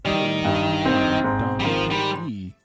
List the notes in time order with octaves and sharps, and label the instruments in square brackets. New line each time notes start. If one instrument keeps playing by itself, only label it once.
[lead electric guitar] D#3 [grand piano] G3
[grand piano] G2
C4
G#2
[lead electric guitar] G3
[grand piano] D#3 [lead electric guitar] F3
[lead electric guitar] G3